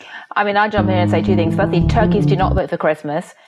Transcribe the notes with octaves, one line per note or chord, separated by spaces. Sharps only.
G#2
G#2
E3
E3
D1
F3
D3
C2